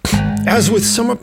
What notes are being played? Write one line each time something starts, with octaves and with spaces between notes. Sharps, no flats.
G#1 G#3
G#2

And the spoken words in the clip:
As with some of